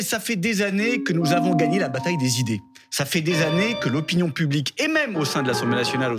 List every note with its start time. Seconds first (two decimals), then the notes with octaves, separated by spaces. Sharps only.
0.80 C#4 G#4
1.07 D#4 C5
1.20 B3 C4 D4 F5 D6
1.96 C4 A#5
3.31 C#2 C3 D#4 C5 D5 D6
5.15 F#3 C4 D4 A4
5.32 A#3 G#4
5.49 A#2 G3 G#4 G5
5.64 G#2 E4 G4 E5
5.78 F3 C#4 G4
5.93 C4 C#4 E4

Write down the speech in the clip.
Ça fait des années que nous avons gagné la bataille des idées. Ça fait des années que l'opinion publique et même au sein de l'Assemblée nationale, au